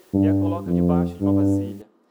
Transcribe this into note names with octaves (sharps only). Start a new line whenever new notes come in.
G2
F2
G2